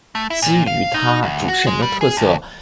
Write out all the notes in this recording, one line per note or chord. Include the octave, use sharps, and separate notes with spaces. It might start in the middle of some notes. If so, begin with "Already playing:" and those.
A3
E4
A#2
F5
D#4
D2
F#4
G#3
G3
G#4
D2